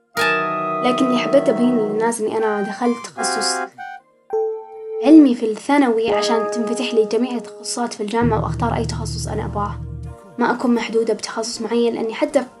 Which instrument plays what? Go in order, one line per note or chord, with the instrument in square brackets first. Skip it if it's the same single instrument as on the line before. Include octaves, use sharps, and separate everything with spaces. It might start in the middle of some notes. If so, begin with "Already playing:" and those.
[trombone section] D#3 E3 F#3 [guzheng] A#4 G#5 A5 [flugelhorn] E5 [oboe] D#6
[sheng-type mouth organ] G5
C6 D6
C4 F#4 G4 F5 G#5
F#5 G5
[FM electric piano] A4 G5
[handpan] G#4 D#5
[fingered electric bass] D2 A#2 D#3 E3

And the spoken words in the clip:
لكن اللي حبيت أبين للناس إني أنا دخلت تخصص علمي في الثانوي عشان تنفتح لي جميع التخصصات في الجامعة وأختار أي تخصص أنا أبغاه. ما أكون محدودة بتخصص معين لأني حتى